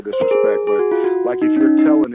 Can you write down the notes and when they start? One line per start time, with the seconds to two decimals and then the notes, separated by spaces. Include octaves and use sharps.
0.13 C5
0.22 A#4
0.31 G#4
0.67 G#4
0.79 F#4
0.91 F4
1.04 F#4
1.42 D#4
1.56 C#4
1.61 D#4
1.79 D#4